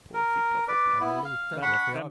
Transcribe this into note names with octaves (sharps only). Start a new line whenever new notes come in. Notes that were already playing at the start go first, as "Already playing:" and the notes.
A#4
B4 D5 D6
B3 E4
F5
D4 F#5 B5 C#6